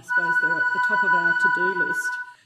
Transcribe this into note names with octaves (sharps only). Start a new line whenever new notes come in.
B5 F#6